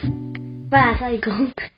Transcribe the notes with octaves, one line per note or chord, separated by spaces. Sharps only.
B2 B3 D4
B2 B3 D4